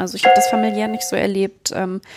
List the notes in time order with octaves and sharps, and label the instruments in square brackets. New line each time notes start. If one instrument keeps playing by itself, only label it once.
[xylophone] C5 F#5 G#6 C7 F7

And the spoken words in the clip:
Also ich habe das familiär nicht so erlebt ähm,